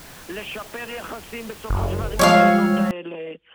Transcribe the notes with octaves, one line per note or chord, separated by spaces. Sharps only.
F#1
F3 G3 G#3 C#5 D5 F5 E6